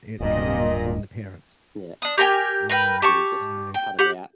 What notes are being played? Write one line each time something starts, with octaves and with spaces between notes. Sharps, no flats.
D1 G2 A#2 D#5
D4 D#6
G4 A#4 G5 G#5
A#4 B4 G5
G4 A5 C#6
G5
G4 F#5